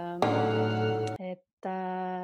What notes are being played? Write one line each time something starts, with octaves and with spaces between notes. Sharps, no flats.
A2 D3 F#3 C#4 D#4 A4 F#5 F6